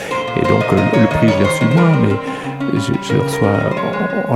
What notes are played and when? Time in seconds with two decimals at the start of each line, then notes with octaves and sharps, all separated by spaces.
0.11 A#2 C5
0.27 A#2
0.44 A#3 C5
0.60 A#2 D#5
0.77 A#2 D#5
0.93 A#3 C#5
1.11 D#3 D#5
1.28 G3 C#5
1.44 D#3 C5
1.61 D#3 C5
1.71 C5
1.77 G3 A#4
1.93 C4
2.10 C4
2.27 C4
2.44 C#3
2.60 C#4
2.76 G3
2.94 G3
3.09 C#3 A#4
3.26 G3
3.33 A#4
3.43 C#4
3.54 D#5
3.60 G3
3.71 C5
3.77 F3 C#5
3.93 G#3
4.10 G#3